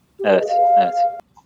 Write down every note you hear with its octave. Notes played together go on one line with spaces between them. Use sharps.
G4
B4
D#5
G#4
F5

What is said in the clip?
Evet. Evet.